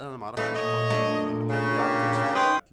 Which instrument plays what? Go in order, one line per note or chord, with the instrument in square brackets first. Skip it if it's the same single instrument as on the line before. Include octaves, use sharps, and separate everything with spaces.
[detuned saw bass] A#2 [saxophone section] C#3 E3 D#4 [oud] A3
[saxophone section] C#5 D#5
[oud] A3 D4
[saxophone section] C#3
[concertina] G4 A#4
[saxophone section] C#4 G#4 B4 [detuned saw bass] D#4 [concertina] G5 C6 D#6